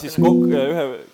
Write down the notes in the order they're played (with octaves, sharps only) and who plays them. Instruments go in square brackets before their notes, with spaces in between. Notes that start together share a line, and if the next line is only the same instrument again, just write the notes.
[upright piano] F3 B3